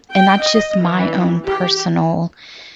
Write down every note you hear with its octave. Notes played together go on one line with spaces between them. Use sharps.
G5
D#5
E3
G4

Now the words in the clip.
And that's just my own personal